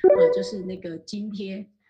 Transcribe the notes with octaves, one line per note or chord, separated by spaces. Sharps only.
F#4
D5
B4